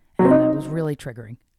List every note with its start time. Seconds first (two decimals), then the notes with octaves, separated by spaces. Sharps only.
0.19 F#3
0.25 C4
0.31 D#4